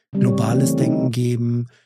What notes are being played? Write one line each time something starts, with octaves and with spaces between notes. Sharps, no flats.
C#3 G3 C4
C#5
E3 A3 C4 C#4
D3 D#4 E4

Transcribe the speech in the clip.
globales Denken geben,